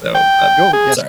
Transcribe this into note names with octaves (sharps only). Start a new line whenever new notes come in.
G5
G#4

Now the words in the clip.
though. uh, go. Yes, Sorry.